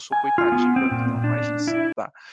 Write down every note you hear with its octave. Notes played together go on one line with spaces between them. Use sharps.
G#5
F4
B3
C4
A#2
D4
E4